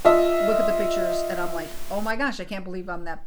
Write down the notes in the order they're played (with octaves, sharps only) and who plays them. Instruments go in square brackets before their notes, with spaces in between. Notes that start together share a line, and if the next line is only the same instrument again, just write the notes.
[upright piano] F4 D#5 E5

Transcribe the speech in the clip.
look at the pictures and I'm like, oh my gosh, I can't believe I'm that